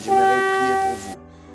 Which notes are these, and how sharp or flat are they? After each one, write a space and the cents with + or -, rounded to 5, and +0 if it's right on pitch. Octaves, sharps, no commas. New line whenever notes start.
G4 -30